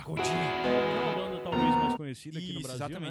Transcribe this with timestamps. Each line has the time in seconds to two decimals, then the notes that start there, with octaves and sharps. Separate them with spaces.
0.17 E4 F#4 G#4 D7
0.64 G#3 B3
1.52 D#2 F3 B3 A#5